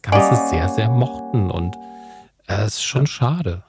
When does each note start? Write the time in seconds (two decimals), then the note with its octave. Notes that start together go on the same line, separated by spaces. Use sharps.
0.12 G3 A#3 C#4 D5 D#5 F#5 G#5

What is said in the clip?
Ganze sehr, sehr mochten. Und Das ist schon schade.